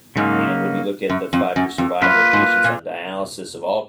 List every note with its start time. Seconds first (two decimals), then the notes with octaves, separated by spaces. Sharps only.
0.16 G#2 C#3 F#3 A#3 D#4
1.09 F#2
1.33 F2
1.56 F#2
1.78 F2
2.01 F#2 A#3 F4 B4
2.33 G#2
2.64 A#2